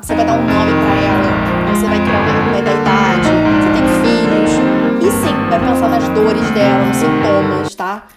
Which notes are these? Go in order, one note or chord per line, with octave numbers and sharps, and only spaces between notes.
F2 D#4
C3
F2
D#3
A#1
G#2
A#1
F3
G#3 F4
F2
G1
D3
A#3
D3
D2
F3
A#1 D#4
G#2
D4
A#1
C4
F3
A#3 D4
D3
D#4
D#2
C4
G3
A#3
G2
G#1
F3
F2 C4
D#3
F2
A#3
D2
C3
D2
D#3
G2
D3